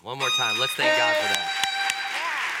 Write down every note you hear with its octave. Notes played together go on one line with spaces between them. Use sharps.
D#6
D#4
G5